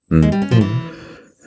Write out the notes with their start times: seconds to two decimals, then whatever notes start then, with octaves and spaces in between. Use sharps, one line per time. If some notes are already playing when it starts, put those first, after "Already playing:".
0.22 G#3
0.32 G3
0.42 C#4
0.51 F3
0.61 E3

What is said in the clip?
Mhm. Mhm.